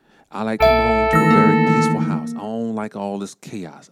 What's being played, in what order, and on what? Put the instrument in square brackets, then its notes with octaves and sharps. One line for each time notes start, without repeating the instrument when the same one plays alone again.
[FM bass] B1 [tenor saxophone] A4 [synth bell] E5 D7
[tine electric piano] D#3 E3 A3 [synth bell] E6 A#6
[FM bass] A#3